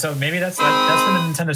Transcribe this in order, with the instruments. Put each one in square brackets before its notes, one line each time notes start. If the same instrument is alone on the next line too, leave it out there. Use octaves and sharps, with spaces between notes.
[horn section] D#3 G#3 C4 [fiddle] B5 D#6